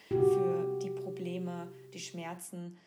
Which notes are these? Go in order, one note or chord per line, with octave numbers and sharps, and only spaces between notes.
C3 F#4 G4